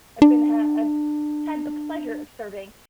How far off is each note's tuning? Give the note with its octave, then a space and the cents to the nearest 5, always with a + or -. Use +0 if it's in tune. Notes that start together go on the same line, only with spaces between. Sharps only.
D4 +25